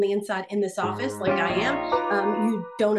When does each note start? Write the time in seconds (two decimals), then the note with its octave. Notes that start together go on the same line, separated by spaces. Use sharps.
0.83 G#2
1.27 G3 C#4 F4 G4
1.49 A#1 D#4 F4 C#5
1.92 B4 A#5 D6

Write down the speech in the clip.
the inside in this office like I am. Um, you don't